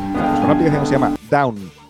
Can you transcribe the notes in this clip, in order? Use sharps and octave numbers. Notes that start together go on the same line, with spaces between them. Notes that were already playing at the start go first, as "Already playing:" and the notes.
Already playing: G2 G5
D3 G#3 B3 F5
G5
G2 G#5
D3 G#3 B3